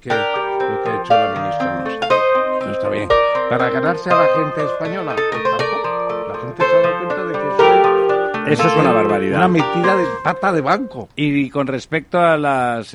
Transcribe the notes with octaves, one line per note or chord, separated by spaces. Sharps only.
D4 G4 A#4
G3
C4
F3
A3 D5 F5
D#3
C4
A3
F5
D#4 C5 D#5
C4
C4
F3
D#4 A#4 D5
C4
C4
F3
C4 C5 D#5
F3
D4
A3
D#4
A4
A3 A#4
C5
A3 A#4 D5
F3
A3
F3
A3 A4 C5
F3
D4
G3
A3 G4 A#4
F3
D4
A3
A#3 F4 A4
F3
A3
F3
D4 G4 A#4
A#3 C5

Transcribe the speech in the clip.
que lo que ha hecho la ministra no está bien. No está bien. Para ganarse a la gente española, pues tampoco. La gente se ha dado cuenta de que eso es Eso es una barbaridad. Una metida de pata de banco. Y con respecto a las